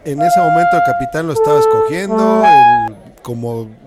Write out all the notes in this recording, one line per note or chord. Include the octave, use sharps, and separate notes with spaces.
F5
A4
A3
G#5